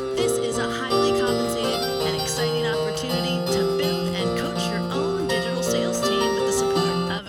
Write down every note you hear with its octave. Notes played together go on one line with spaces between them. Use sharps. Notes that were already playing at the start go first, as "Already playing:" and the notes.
Already playing: C3
A#2
A#2
A#2 G4
A#2 G#4
C3 C5
F5
G5
D#3 G#5
G5
D#3 G#5
D#3
F3 G#5
C3 G#5
F3 G#5
A#2
F3
C3
F3 A#5
A#2
C3 D5
A#4
C3
C4
F3 D4